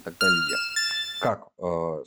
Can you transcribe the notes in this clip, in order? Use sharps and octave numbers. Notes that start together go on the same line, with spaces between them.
F6
E7
A6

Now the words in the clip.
так далее. Как э,